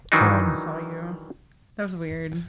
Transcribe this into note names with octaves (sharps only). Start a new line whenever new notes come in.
D#3 E3 F#3 D4 D#4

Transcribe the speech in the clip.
Um, saw you. That was weird.